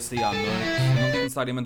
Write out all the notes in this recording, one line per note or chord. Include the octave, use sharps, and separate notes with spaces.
G#5
A4
F#3
E4
C3
D5
B4